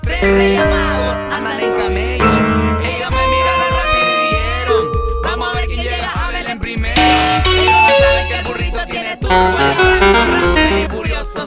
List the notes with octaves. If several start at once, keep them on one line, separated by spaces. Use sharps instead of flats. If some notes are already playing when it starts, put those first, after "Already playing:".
G3 B6 D7
G2 D#5 G6
F#4 A#4
G#2 D#3 A3 E6 E7
C5
D#5
A4 A#4 D6
D#4 F#5
F#4
A5
C#5
F#3
C#3
F#4
G3
A#3
F2
F3
D#4
G3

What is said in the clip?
Tres reyes magos andan en camello. Ellos me miraron rápido y dijeron: Vamos a ver quién llega a Belén primero. Ellos no saben que el burrito tiene turbo y arranco rápido y furioso.